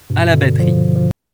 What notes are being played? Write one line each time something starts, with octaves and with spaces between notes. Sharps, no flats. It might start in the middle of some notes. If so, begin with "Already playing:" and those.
G2 B2
B2 D3
D3 F3
F3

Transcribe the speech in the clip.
à la batterie.